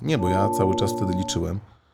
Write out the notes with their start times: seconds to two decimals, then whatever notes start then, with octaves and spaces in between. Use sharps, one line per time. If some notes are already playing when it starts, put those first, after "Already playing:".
0.15 A#2 D4 C#5 A5